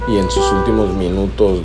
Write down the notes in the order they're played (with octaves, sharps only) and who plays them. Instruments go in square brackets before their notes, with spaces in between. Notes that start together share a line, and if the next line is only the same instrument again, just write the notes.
[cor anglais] B4
[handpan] G4